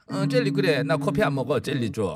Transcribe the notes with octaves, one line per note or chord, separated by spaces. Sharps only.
D3 D#3 F3 A3 C#4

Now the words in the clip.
어, 젤리 그래. 나 커피 안 먹어. 젤리 줘.